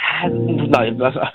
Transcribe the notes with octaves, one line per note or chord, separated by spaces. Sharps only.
A#2 F3 C4 F4 A#4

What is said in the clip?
Hát, na,